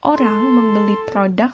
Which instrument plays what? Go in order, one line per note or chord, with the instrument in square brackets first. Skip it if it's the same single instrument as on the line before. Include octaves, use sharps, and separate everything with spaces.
[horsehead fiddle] A4 [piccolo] C6